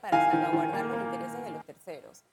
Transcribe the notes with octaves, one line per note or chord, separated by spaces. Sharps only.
D#3 F5 G#5
D#3
D#3
A#3
A#3